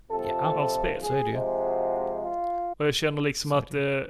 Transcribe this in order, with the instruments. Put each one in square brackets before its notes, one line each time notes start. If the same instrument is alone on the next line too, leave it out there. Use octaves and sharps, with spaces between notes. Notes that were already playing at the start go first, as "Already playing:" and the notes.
[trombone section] F2 C3 F3 A4
G#4
C3 F3 G#3
F#4
F4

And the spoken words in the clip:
Ja, av spelet. så är det ju. Och jag känner liksom att, eh,